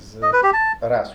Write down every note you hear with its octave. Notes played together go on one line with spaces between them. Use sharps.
D#5
B4
G4
A5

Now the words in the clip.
Z raz